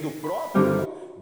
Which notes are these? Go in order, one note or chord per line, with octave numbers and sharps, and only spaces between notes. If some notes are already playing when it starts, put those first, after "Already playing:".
B5
G2 D3 D#3 G3 C4